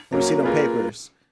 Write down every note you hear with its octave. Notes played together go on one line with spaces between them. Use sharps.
F#3 A#3 C#4
A#3 F4 G#4 B4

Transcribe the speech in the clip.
Let me see them papers.